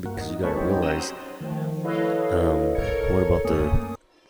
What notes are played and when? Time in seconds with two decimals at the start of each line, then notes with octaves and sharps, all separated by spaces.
0.06 G2 A#3 F#4
0.21 D#4
0.44 G#3 A#3 C#4 A4 B4 C#5
0.58 F#3 C4 C#4 D#4 G4
0.82 F#5 G5 A#5 D#6 E6
0.96 C5
1.40 D#3 F3 A3
1.84 E4 A4 B4 C#5 D#5 F5
2.75 C2 A4 A#4 C#5 G#6 C#7
3.44 F#2 A3 A#3 G#5 D#6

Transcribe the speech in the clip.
Because you got to realize, um, what about the